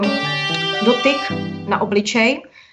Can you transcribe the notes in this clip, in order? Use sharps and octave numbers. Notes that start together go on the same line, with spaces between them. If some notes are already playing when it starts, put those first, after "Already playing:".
A3 C#4 G4 D5
D3 G#5 A6
E3
D5 F#5
G2 E3 B3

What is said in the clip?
dotyk na obličej.